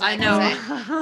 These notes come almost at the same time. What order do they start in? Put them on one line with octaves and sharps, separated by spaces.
E4 D#4 G#3